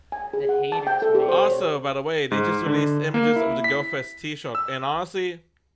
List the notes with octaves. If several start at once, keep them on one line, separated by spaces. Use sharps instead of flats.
G#5
G#4
F#5
A5
G5
A4
G4
C5
C#5
G#2
D3
A#3
E4
B6
E6